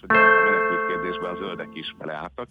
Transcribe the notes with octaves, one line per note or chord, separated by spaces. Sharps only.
A3 C5